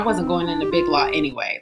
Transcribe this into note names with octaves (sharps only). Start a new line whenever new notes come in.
D4
C4
F4
D4
G4
F4
G4